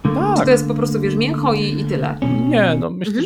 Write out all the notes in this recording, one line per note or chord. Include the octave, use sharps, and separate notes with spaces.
D3 A3 A#3
B2 C#4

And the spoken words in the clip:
Czy to Tak. jest po prostu, wiesz, mięcho i, i tyle? Nie, no myślę, Mhm.